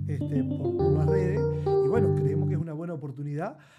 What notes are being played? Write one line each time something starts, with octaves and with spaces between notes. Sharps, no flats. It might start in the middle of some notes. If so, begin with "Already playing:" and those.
Already playing: G2 D3
D4
C4
D4
F4
F2 D3 G4
A#4
A#4
G4
G2 D3